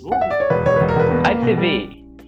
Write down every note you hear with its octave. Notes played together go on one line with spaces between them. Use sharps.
F#5
E5
D5
C#5
E1 B4
E1 C#5
E1 B4
A#4
E1 B4
B2
A#3
B2
G3